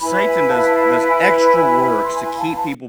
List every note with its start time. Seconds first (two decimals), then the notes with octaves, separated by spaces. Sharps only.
0.01 E4 B4 G#5 B5
0.25 G#5 B5
0.49 F5 A5
0.72 F5 A5
1.08 G#5 B5
1.43 G#5 B5
2.03 C6
2.14 G#5 B5
2.38 F5 A5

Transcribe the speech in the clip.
Satan does, does extra works to keep people